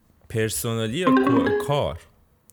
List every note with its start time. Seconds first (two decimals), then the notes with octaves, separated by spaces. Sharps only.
1.07 C4
1.17 G4
1.27 C#4
1.37 B3
1.46 G#4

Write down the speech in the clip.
پرسونالی یا کار